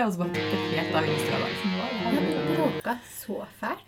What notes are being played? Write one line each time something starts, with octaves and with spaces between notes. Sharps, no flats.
F3
G#2 D#3
F3
F#3
D3 A#3
B2
A#2
G#2
F#2
F3
D#3
D3
F3
D#3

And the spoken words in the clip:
Og så bare tok det helt av inn i stua da. liksom. Jeg bare, det Ja, det bråka så fælt.